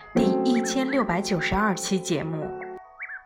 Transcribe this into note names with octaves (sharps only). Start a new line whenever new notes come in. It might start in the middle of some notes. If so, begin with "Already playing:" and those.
F#3 A3 C4 C#4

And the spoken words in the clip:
第一千六百九十二期节目。